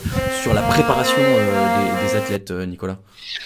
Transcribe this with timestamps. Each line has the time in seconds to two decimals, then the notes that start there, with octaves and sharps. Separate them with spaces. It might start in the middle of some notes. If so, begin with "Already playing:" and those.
0.12 C4
0.58 A#3
1.04 C4
1.51 A#3
1.96 C4